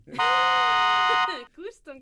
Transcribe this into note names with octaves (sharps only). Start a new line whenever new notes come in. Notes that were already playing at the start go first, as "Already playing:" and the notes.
F#5 A#5 C6 D#6